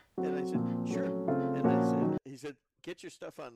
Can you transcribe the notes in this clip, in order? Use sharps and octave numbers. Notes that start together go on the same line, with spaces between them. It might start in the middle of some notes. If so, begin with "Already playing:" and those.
F#3 C4 F#4 A4
A#2 F3 C4
F#3 A3 C#4
C#3 A3 C4 F4
A#2 F3 A#3 C#4 F#4
D#3 F#3